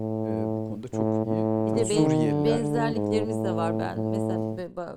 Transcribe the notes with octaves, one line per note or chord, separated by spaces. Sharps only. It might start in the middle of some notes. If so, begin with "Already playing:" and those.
Already playing: A2
A2
A2
D#3
D3
D3
G#2
A2
A2